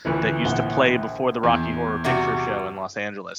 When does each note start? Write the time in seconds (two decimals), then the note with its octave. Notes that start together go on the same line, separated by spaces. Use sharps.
0.05 D2 E3 F3 C#4 B4
0.45 A#1 F#5 G7
1.43 E2
2.04 C3 G3 F#4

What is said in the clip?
that used to play before the Rocky Horror Picture Show in Los Angeles.